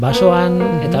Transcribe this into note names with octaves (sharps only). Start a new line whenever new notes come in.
A#3
B3
A#3